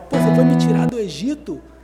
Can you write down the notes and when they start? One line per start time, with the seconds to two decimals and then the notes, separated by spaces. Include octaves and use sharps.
0.13 E3 B3 B4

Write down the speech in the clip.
Pô, você foi me tirar do Egito